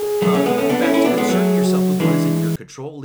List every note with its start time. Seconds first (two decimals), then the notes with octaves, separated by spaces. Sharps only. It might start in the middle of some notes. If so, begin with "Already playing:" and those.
Already playing: G#4
0.22 F#3 A3
0.34 A3 C#4
0.46 G#3 B3
0.57 A3 C#4 A4
0.70 B3 D4
0.82 C#4 E4
0.93 C#4 E4 A4
1.05 B3 D4
1.17 G#3 B3
1.29 F#3 A3 G#4
1.65 F#4
2.00 E3 G#3 D4